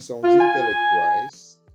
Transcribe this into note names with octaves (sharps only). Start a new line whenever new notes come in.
F4
G#5